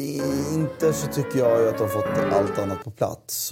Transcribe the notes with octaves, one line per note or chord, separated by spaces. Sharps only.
F2 D3 F3 G#3 C#4 C5
B4
C5
D2 C#3 E3 A3 C#5
B4
B4
A#4
G#2 F3 G#3 C#4 D#5
D5
C#5
C#5
A1 G2 D3 G3 B3 C#5
G4
G#4
A4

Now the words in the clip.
Inter så tycker jag att de har fått allt annat på plats.